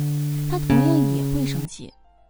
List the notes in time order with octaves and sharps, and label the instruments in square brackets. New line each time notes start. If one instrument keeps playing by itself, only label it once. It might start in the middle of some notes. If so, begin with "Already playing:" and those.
Already playing: [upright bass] D3
C#3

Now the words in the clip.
他同样也会生气，